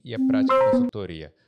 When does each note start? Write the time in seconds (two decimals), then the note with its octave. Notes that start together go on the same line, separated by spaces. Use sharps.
0.17 C4
0.49 C5 C6 E6
0.61 A#5
0.73 B3